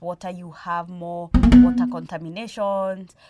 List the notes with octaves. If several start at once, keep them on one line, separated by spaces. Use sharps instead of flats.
C4
A#3
B3